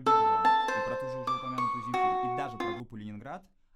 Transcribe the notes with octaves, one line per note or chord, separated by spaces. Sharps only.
A4
A5
C5
D6
C#6
F#4
F4